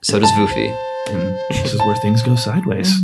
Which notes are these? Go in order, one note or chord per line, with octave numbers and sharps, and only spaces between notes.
A5
C5
A5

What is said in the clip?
So does Vuffi. And this is where things go sideways.